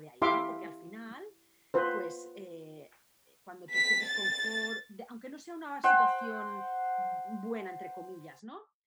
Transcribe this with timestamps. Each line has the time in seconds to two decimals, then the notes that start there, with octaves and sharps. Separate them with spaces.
0.22 E4 G4 E5 F5 C6 D6
1.74 F4 B4 C5
3.71 B6
4.02 A6
5.84 C5 F#5 G5